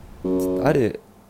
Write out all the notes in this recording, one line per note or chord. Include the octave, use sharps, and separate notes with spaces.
F#2